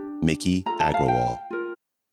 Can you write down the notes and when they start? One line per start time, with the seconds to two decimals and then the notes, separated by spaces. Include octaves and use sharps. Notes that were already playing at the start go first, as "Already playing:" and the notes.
Already playing: D4 G4
0.66 F4 A4 A#5
0.80 A5
0.94 F5
1.08 G5
1.51 F4 A#4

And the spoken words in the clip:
Miki Agrawal.